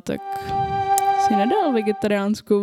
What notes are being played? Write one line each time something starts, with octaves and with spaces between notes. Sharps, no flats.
G4 G5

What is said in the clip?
tak si nedal vegetariánskou